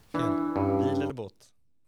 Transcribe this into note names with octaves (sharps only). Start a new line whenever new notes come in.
E3 D4
G2 C#4